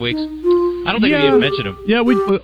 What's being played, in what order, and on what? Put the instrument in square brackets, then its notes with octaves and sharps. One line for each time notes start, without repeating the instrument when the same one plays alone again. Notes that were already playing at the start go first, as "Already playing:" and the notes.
[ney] D#4
F4
G4
G#4
G#4
G4
G4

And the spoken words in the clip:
weeks. I don't think we even mentioned them. Yeah, we.